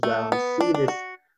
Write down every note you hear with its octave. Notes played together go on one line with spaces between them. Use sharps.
A3
B3
D4
D4
F#4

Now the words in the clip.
well. And we see this